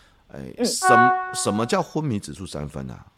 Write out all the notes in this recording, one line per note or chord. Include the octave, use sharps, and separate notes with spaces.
F#4